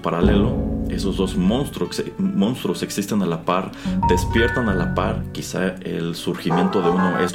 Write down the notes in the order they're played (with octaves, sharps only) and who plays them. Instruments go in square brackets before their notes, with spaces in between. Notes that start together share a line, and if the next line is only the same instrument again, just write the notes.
[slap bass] E1 A1 A2 G#3
[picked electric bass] F#1 F#3 G3
[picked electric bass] E1 C2 G2 [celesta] A#5
[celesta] F#6 A6
[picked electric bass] F1 C#3 F#3
[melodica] G#3 A#3 B3 G4
E5
A3 C4
D4 C5 G#5
E5 F#5